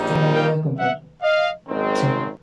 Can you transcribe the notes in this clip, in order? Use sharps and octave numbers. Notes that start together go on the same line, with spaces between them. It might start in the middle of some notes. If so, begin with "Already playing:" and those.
Already playing: A#1 A#2 G3 A#3 D#4
F5 G5
E5 F#5
D#5 F5
G#1 F#2 D#3 G#3 C4